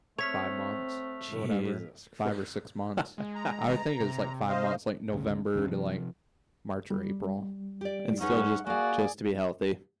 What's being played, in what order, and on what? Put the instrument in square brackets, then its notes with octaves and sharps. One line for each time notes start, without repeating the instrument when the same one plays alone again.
[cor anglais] A3 [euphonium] C4 [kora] C#5 [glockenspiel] F6 B6 F7
[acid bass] G#3
[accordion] A#5
[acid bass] C3
[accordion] C5 D#5 F5
[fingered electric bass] D#1 D2 C#3
F#1 D#2 A#2 C#4
C3 F3
[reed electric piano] G3
[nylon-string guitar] G4 D5
[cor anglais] C#4 [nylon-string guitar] D#4 G#4 B4 [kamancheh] F#5
[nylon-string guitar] A#3 F5 [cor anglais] F#4 [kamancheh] G#4 D5